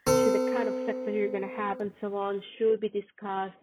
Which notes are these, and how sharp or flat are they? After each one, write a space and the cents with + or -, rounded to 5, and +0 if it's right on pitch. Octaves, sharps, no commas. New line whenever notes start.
C4 -35 A4 +30 C6 +0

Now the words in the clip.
to the kind of that you're going to have and so on should be discussed